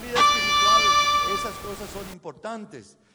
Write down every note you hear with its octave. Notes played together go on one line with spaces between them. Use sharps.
D5 D6